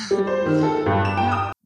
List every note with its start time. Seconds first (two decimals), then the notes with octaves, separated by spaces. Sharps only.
0.11 G3
0.27 C5
0.46 D#3
0.63 A4
0.86 G2
1.05 E7
1.17 G5
1.32 D#6